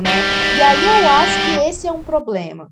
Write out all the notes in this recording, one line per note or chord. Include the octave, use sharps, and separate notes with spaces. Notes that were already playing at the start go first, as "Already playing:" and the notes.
G#2 G3